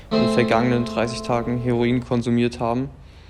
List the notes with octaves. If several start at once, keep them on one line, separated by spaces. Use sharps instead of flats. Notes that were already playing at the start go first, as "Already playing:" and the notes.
A3 C4 G#4 C5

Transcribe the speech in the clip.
in den vergangenen 30 Tagen Heroin konsumiert haben,